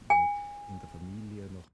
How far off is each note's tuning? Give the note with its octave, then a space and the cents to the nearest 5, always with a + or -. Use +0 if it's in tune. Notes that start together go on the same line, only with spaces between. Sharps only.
G#5 -25